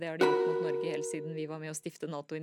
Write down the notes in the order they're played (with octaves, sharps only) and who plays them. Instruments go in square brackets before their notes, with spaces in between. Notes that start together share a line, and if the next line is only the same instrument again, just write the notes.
[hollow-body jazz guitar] F#4 A#4 B5